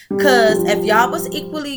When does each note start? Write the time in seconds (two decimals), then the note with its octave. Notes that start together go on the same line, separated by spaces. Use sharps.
0.11 G3
0.49 F3